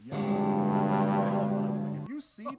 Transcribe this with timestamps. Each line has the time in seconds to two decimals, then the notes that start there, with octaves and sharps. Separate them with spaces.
0.12 G2 D3 F#3 G#3